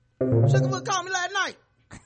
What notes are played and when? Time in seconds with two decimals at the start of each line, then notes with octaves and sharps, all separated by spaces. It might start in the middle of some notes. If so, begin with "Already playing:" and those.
0.21 C3
0.32 A#2
0.43 C#3
0.54 C3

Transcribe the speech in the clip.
Sugarfoot called me last night.